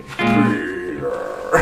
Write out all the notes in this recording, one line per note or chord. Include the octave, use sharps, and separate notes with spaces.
A#2 G#3 F4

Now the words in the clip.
Peter.